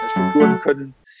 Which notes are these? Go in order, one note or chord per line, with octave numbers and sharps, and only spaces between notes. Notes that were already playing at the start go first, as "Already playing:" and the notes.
Already playing: A4
F#2
F#3 A3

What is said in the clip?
Ne? Strukturen können